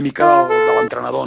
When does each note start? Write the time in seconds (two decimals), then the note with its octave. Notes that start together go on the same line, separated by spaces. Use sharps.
0.20 F4
0.50 A4